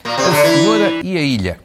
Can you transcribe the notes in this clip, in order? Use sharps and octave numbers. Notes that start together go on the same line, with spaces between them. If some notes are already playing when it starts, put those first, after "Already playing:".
A#2 A#3
C3 C4
D3 D4
E3 E4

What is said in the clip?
A Senhora e a Ilha.